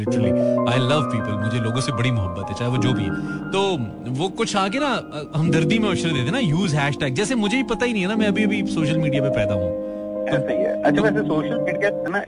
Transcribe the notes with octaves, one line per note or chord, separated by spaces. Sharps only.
B2 B3 C5
D5
D#5
C6
D6
D#6
G6
G6
D6
C6
C6
G#5
C6
D#2 D3 G3 D#6
G6
F6
F6
F6
F6
F6
D#6
G2 F3 B3
C6
G#5
G#2 G3 C4
C5
C5
D#5
D#5
C5
C5
D#5
D#2 D3 G3
C5
D5
C5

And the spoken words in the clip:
लिटरली आई लव पीपल मुझे लोगों से बड़ी मोहब्बत है चाहे वो जो भी है। तो वो कुछ आके ना हमदर्दी में मशरे देते ना यूज़ हैश जैसे मुझे ही पता ही नहीं है ना मैं अभी अभी सोशल मीडिया पे पैदा हूँ। ऐसे ही है। अच्छा वैसे सोशल मीडिया ना